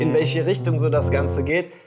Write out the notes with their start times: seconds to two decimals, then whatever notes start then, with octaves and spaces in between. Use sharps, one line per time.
0.22 C3
0.58 B2
0.95 F2